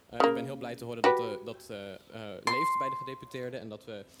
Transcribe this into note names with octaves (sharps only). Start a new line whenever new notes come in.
C#3 A#3
F#4 G4 B4
C6